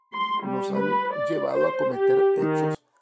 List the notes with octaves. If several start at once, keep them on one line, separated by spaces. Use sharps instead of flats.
C6
G3
B4
D5
C5
G4
D#3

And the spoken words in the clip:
nos han llevado a cometer hechos